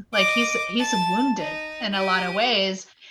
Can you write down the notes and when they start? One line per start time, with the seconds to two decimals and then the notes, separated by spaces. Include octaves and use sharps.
0.13 D#5 D6
0.80 A5
1.38 D#4
1.93 G4 D#6